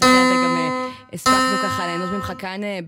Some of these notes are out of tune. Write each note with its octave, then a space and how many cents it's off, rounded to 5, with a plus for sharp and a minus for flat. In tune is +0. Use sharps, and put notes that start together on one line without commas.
C4 -45
C4 -20